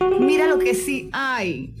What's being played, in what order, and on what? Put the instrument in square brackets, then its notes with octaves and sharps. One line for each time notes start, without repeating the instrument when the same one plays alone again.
[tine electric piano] F#4
G4
F#4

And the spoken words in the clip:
mira lo que sí hay.